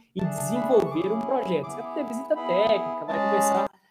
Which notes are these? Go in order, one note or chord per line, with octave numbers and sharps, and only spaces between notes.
A3 D4 G#4 A5
A5
B5
C#6
C#6
C#4 E4 G#4 D6
B3 E4 G#4 D6
B3 E4 G#4 B5
G#3 C#4 G#4 A5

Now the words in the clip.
e desenvolver um projeto. Você vai fazer visita técnica, vai conversar